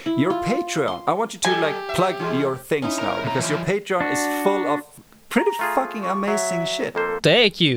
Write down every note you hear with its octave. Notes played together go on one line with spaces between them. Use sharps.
E4
F4
C6
F#3 G4 A4 G#5
E5
E3 G#3
C#4 D#4 E4
A#4 A#5
C3 A#5
E3 F3
D4 F#4
A#5
A3 F4 G#4
C#6
F#3 E5
F2 A#3 A4 C5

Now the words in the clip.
your patreon i want you to like plug your things now because your patreon is full of pretty fucking amazing shit Thank you.